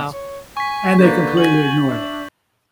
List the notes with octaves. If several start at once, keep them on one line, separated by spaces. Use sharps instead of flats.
C#5
G#5 C#6 B6
D3 A#3 B4 G6 A6
F#4 G#5 F#7
D4 E5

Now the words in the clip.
ballots and they completely ignored it.